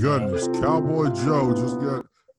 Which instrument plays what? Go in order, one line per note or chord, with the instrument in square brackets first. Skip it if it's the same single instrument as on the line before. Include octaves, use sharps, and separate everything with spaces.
[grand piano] C3 [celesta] C5
[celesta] A4
[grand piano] C4 [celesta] F4
[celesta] E4
[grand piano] C3 [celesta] F4
[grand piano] C3
F4
B3
[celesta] D4
[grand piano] B3 [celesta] E4
[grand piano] B3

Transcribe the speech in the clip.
goodness, Cowboy Joe just got